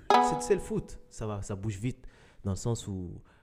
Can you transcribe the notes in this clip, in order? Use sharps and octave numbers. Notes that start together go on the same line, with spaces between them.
B3 G#4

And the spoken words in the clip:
c'est le foot, ça va, ça bouge vite dans le sens où